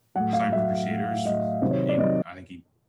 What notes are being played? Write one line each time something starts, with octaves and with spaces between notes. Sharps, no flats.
A2 F#3 F#5
F5
A2 F#3 E5
A2 F#3
A2 F#3 D#5
C3 D#3 F#3 C5
C#5
D5
C3 D#3 F#3 D#5